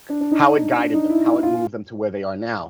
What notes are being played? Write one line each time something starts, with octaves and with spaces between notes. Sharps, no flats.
D4
D4
D#4
D4
D#4
E4
E4
F4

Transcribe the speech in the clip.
how it guided them, how it moved them to where they are now.